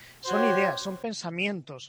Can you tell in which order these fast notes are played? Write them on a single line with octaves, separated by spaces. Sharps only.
C5 F#4 C#5 G4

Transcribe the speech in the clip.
son ideas, son pensamientos.